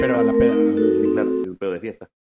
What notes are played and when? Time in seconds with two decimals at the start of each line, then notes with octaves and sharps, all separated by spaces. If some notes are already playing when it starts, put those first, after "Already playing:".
Already playing: C4 A#4
0.21 A3
0.34 A#4
0.49 D#4
0.77 F#4 A4
1.05 C4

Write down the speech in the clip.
pero a la peda. al- Sí, claro, es un pedo de fiesta.